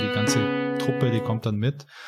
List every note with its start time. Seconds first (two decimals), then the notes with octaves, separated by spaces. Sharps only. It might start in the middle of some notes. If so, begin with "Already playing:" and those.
Already playing: B3
0.27 C#3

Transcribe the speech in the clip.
Die ganze Truppe, die kommt dann mit.